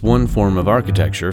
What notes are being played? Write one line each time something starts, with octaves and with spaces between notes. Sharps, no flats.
F3
F3
D#3
D3
G#2
G2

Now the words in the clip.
one form of architecture